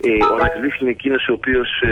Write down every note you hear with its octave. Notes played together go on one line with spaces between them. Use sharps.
G#5 A#5 D#6 E6
B4 E5 G#5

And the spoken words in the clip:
Ε, ο ανακριτής είναι εκείνος ο οποίος